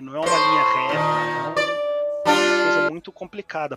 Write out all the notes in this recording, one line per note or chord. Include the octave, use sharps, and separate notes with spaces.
A2 C5
A#2 D#3
D5
G3 D4 F4